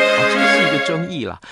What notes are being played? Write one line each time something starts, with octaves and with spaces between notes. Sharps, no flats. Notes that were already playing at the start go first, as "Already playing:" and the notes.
Already playing: G#3 C#4 C5 D#5
C#5 F5